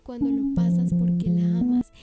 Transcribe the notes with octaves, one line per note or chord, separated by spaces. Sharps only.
C#4
F3
F3
F3
B3